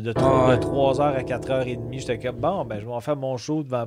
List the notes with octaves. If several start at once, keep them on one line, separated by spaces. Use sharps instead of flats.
G#1 D2 E3 D5